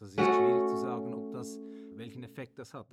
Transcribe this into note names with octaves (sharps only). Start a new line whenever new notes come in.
A3 C#4 F#4